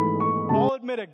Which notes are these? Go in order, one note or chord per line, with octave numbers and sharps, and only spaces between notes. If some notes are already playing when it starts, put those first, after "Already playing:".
Already playing: G#2 E3 A3 B5
C#6
C#3 G#3 A5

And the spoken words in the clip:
I'll admit it.